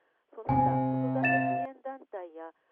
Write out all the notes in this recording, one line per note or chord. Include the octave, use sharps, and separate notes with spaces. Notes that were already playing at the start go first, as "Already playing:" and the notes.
C3 C4 G#5
F5 A6 E7